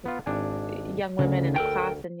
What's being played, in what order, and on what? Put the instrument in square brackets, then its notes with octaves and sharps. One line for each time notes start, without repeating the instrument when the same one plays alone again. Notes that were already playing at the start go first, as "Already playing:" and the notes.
[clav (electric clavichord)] B3 F4
G#1 D4 G#5
[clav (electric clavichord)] D2 [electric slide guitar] C#3
[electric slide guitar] A4 A#4 G5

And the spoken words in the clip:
with young women in a class and